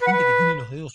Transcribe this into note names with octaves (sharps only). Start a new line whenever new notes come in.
B4
F#5
B4